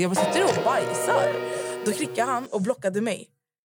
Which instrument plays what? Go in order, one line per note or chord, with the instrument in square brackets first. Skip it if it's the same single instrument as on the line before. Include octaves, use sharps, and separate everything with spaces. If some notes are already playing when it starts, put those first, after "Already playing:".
[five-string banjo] F3 G3 A#5 [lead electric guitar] F#4 B4 [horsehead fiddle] A#4 [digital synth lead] D#5